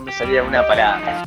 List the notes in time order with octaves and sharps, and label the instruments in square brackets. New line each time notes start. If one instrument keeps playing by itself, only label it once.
[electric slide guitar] G4
G3
A#2
[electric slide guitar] G4 [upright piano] D#5
[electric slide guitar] F3
D#4
[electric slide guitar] F3 [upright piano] F5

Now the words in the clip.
me salía una palabra.